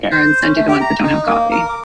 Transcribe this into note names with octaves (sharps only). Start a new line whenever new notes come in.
C5
C#4
A3
G4
A#5
D#4
A#3
A#4
D6